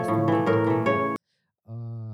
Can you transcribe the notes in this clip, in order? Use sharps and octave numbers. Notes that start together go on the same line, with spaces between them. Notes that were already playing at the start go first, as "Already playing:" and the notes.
Already playing: F3 A3 C#5
A2
E3 A3
A2 A#4
E3 A3
C#3 C#5